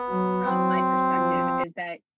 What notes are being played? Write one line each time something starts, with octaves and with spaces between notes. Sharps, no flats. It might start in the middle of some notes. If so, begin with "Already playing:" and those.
Already playing: B3
F#3
F#3 C4
F3